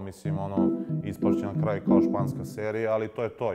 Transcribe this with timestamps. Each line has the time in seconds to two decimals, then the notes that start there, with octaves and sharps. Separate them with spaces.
0.25 D#3
0.57 G3 B3 E4
0.89 D#3
1.22 G3 B3 E4
1.55 D#3
1.87 G3 B3 E4
2.19 C#3